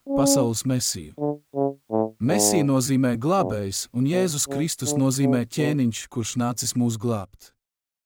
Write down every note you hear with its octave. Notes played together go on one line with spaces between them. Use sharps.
C#4
D3
C#3
A2
G#2
F#2
B2
C#3
D3
C#3
B2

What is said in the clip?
pasaules mesiju. Mesija nozīmē glābējs, un Jēzus Kristus nozīmē ķēniņš, kurš nācis mūs glābt.